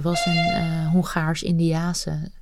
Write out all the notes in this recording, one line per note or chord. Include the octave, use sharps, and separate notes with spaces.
F5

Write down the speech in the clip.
was een uh, Hongaars-Indiaanse